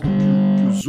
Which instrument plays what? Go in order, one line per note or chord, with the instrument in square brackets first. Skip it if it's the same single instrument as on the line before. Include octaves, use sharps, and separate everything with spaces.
[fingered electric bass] D3 G3